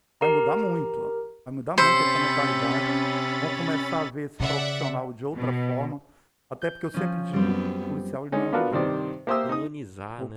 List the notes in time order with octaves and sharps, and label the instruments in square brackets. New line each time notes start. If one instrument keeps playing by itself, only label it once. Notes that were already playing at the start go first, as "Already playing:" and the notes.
[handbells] G4 A#4 A#5
[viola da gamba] C3 [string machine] C#4 B5 A6 [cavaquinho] C5 [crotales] E6 B6 C#7
[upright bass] C#3 [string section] D5 E5 F#5
[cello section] B2
[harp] G6
F3 C#4
[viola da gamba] F#2 B3 [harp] G3 C4
[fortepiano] G#3 C#4 D#4
B3 D4 F4 F#4 A#4 B4
G2 C3 D#3 C5 D5
A#3 G4 C5 E5 D#6 E6
D#4 D#6